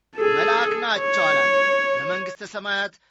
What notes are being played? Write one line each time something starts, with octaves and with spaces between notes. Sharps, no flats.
G#4 A4
C#5